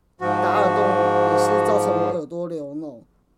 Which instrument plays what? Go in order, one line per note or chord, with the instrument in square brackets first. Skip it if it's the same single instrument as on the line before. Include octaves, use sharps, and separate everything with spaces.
[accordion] G#2 F3 [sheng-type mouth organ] F#4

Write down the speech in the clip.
打耳洞也是造成我耳朵流脓。